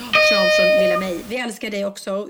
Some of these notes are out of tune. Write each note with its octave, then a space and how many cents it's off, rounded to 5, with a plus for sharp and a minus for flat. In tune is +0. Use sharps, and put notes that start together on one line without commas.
D#5 -20